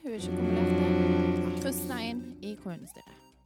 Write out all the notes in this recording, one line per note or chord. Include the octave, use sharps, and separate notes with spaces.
F2 F#3 D4